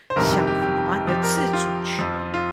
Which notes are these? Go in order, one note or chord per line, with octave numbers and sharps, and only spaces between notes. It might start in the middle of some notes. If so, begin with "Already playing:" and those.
C5
G1 F2 C3 D#3 G3 A#4
G4
G4
G4
F2 F3 G4
A#4
G4
F4
F2 F3
F4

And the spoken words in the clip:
降服，你把你的自主权，